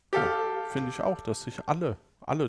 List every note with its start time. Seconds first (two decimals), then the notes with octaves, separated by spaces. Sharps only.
0.13 G4 A4 F5